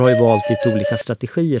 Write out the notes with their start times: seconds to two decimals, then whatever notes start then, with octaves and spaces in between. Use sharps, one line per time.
0.04 D#5
0.27 G#5
0.43 D5
0.60 C#5
0.82 D5